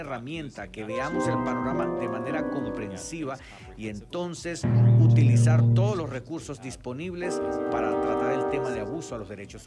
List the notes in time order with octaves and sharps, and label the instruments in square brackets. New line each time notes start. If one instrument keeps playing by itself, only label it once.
[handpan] C5
B3 D#4 G4 C5
B2 E4 C5
F3 D5
C#5
C4 D4 D#4 B4
[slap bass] A#2 C#3 G3
[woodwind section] D3 D#3 B3 C4 D#4 G4